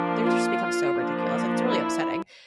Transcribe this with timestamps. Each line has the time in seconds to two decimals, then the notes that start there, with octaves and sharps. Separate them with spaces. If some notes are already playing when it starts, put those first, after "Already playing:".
Already playing: F3 A#3 D4
0.24 F4
0.96 F3 A#3 D4
1.67 E4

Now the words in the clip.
they're just become so ridiculous and it's really upsetting.